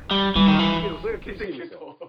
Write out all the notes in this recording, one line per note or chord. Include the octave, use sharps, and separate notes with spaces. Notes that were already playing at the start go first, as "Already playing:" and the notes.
G3
E3 G3
D#3
E3